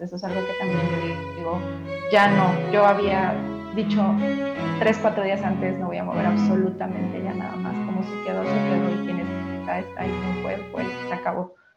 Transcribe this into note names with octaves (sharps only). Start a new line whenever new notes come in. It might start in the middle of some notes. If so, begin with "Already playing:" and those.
B4
F#2 C#3 E3
F#2 E3 C#4
C#5
C#3 E3 B3 B4
F#4
E2 C#3 G#3 C#4
E4
G#2 E3 G#3
C#4
G#2 E3 B3 E4
E4
F#2 C#3 G#3 B3 C#4
G#2 E3 G#3 B3
G#2 F#3 B3
F#4
B2 G#3 B3
G#4
C#3 G#3 C#4 F#4
C#4
F#2 F#3 C#4 E4
B4
E2 B2 F#3 G#4
B2 B3 B4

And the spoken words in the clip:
Eso es algo que también yo digo, ya no, yo había dicho tres, cuatro días antes no voy a mover absolutamente ya nada más. Cómo se quedó, se quedó y quién está, está y quién fue, fue, se acabó